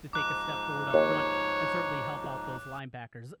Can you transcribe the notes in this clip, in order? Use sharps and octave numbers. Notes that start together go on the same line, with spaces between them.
G#2 F3 D#4 D6 F#6
D#2 C#5